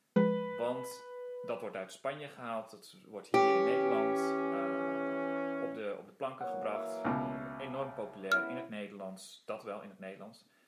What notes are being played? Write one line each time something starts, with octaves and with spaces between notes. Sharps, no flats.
F3 G#3 B4
E3 C#4 G4
E3 F#3 A#3 C#5 F#5
E5
C#2 B2
B3 C#4 E4 F6